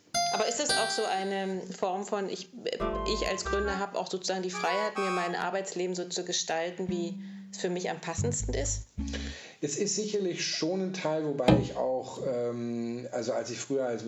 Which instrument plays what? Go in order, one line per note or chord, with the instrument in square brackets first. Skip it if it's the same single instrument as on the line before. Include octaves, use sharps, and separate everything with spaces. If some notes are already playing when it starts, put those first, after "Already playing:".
[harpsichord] F5
G4
[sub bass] D#1 [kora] G2 F3 A3 [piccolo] D6
[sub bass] G#1 [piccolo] C6
[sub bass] C2 [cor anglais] G4 [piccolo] G6
[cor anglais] C#4
[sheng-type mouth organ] G#4 D6
B4 C#6
G5 C#6 D#6 E6
G#5
[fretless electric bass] G3
G2 D3
G#1
C#2 A3 C#4
[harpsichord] B1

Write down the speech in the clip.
aber ist das auch so eine Form von, ich, ich als Gründer habe auch sozusagen die Freiheit, mir mein Arbeitsleben so zu gestalten, wie es für mich am passendsten ist? Es ist sicherlich schon ein Teil, wobei ich auch, ähm, also als ich früher als